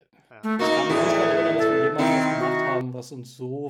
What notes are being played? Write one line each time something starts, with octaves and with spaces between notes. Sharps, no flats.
A3
A#3 D#4 F#4
E2 A2 E4 G#4
A4
D#3 C4 D#4 E4
F#4